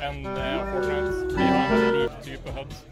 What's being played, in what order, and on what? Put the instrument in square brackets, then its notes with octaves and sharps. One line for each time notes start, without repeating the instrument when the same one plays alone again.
[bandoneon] G3
[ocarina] F#4
[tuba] F#2 [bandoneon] G3 A5 B5 [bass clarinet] C4
[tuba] A3 [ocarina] F#4 [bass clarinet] A#4